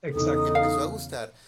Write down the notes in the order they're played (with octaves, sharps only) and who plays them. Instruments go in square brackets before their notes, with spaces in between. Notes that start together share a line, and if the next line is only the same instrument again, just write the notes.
[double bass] E2 C#3 [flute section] D#4 D#6 [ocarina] A4
[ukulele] F5